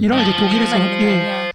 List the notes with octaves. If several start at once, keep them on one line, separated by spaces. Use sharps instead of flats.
D#3
F3